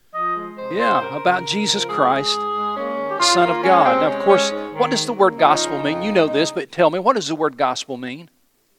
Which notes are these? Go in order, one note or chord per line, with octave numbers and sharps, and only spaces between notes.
F3 D#5
G#3
C3 C5
C3 C5
C#3 A#4
C#3
C#3
F3
G#3 G#4
G#3
G#2
G#3
A#3 C#4
D#3
G4
G#2 F4
A#3 F4
G#3 C#4
C3 C4
G#3 C#4
G#3 C#4
G#2
D#3
G#2
A#3
F3 D#4
C#4
C#3 D#4
F2
G#3
C#3 D#4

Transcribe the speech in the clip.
Yeah, about Jesus Christ the Son of God. Now, of course, what does the word gospel mean? You know this, but tell me, what does the word gospel mean?